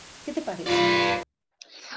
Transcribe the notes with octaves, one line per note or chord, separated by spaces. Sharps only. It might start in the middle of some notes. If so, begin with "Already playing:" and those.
F4 B4 D5